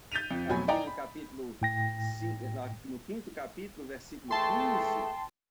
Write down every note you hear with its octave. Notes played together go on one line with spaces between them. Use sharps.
G6 A6 B6 D#7 F7
F2
F2 B2 F#3 A3 G#5 B5
D5 D#5 G5 G#5 A#5
B5
A2 G5 A#6
E3 G#3 A3 G5 A5 C6